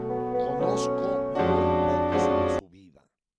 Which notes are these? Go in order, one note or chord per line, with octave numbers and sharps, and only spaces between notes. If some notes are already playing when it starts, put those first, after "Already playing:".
Already playing: B2 F#3 A3
B3
B3
B2 F#3 A3 C#4
F2 F3 G#3 C#4 D4 F#4
F2 F3 G#3 C#4 F#4